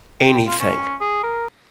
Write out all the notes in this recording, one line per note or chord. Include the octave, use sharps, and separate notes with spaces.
G5
F4
C#4
G#4
A#4